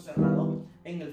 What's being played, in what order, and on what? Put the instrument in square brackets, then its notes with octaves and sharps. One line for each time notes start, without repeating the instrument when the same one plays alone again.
[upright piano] D#3 G3 B3 E4